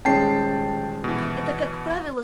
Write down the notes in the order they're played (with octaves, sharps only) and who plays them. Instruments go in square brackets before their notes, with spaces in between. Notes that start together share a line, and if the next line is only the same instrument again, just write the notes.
[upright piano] D#1 G#3 C#4 [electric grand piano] G5 A5 C7
[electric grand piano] B2 E3